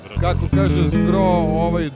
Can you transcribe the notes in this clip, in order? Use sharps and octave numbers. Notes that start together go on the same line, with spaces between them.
F1
F2 D3 C#4
E2 D3
A#1 E3 G#3